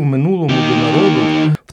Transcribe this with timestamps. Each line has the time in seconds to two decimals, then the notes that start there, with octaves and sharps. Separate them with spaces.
0.49 D#3 G4